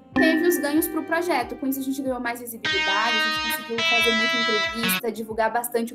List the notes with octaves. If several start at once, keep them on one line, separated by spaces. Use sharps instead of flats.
C4 D#4 G4 A6 A#6
D#4
E4
F#3